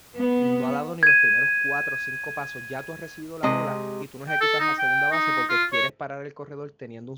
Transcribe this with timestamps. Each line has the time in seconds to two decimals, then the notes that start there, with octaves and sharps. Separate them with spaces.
0.16 B3
1.03 G#6 D#7
3.43 C3 G#3 D#5
4.29 G5
4.41 A4
4.60 D#4
4.79 G5
5.12 D#4
5.49 F4
5.73 C#5